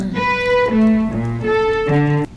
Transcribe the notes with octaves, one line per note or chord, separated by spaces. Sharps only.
B4
A3
A#2
A4
D3